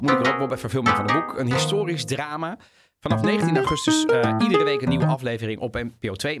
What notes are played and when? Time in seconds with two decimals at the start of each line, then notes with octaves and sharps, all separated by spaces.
0.08 B3 C4 F4 G4
0.24 F#4 G#4 A#4 D#5 E5
0.86 G#3 B3 G4 A4
1.08 D#4 G4 G#4 D#5
1.51 D#3 F3 B3
3.10 A2
3.24 G#3
3.42 E3
3.55 G4
3.67 C6
3.88 D#4
4.09 A#4
4.23 A2
4.40 A#3
4.54 G#4
4.87 E2
5.02 D#3